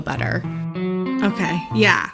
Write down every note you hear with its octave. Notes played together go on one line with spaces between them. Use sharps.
A#2
E3
F#3
C4
A#3
A5
A#2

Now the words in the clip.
better. Okay. Yeah.